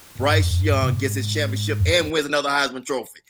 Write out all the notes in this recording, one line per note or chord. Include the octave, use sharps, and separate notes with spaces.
G#2
G2
F2
F2
G2
G#2
C3
G#2
F2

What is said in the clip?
Bryce Young gets his championship and wins another Heisman Trophy.